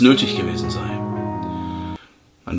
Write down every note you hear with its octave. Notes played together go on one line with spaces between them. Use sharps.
G#3 F#4
A#2 G#4
F#4
A#2
G#2 F#4
G#2
D#4
G#3
F4
F2 D#4
F2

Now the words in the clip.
nötig gewesen sei. Man